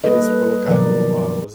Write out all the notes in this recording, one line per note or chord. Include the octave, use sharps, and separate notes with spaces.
G3 A#3 A4 B4 D#5
B2 D#3 F3 F#3 A#4 D5